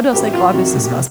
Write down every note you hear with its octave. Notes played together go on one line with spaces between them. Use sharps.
A1 A2 F#3 B3 G4
F4
F2 C3 D#3 F#4
F#4
G4
G4